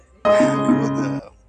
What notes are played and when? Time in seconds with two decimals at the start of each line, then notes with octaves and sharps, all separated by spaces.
0.25 G#3 D#5
0.40 C#3
0.54 G#3
0.68 C#3
0.83 G#3
0.98 C#3